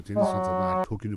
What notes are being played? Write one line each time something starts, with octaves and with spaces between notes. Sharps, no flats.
G#3
F#3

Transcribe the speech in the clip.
चाहिँ संसदमा आएर ठोकिनु